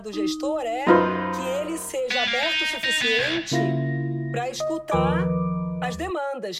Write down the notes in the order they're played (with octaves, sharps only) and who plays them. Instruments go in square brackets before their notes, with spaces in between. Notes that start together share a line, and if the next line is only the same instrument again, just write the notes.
[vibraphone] D#4
[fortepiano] F#2 D#4 F4 B4 C5
[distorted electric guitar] B3
A#3
D#4
D#4
B3
C2
[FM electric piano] C#3 A#3 E4 F4 A#6
D#5
D#2 F3 A#4 B4 D#5 D6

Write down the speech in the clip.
do gestor é que ele seja aberto o suficiente para escutar as demandas,